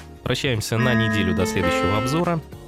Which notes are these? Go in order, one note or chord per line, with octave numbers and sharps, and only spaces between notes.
A3 G#6 A#6
A4
C4 E6